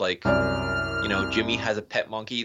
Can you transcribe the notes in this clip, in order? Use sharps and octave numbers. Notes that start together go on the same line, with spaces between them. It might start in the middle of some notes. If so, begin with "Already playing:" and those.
C2 F#2 D5 F6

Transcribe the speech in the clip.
Like, you know, Jimmy has a pet monkey.